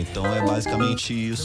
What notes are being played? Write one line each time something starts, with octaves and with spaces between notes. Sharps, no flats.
B4 C5 F5 D#6 G6 B6
D4 D#4 B4 A5
D2 D#4 G4 G#5 C7
C3 B3 D#6 F6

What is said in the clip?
Então é basicamente isso.